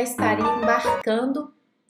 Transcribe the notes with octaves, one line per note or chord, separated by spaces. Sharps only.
G#2
A5 D6
D#5
B4 C#5 A#5